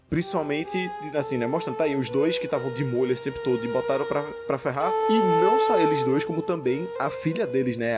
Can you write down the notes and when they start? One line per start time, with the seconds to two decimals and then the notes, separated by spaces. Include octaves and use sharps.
0.22 G4
0.68 G#4
1.15 A4
2.07 B4
2.53 A#4
2.99 A#4
4.81 A4
6.65 A#4
6.96 C5
7.26 B4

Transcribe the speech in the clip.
Principalmente, assim, né? Mostrando, tá aí, os dois que estavam de molho esse tempo todo e botaram pra, pra ferrar. E não só eles dois, como também a filha deles, né?